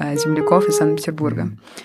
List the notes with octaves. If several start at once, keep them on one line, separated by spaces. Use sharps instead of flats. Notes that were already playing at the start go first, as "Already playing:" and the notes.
A#4
G#4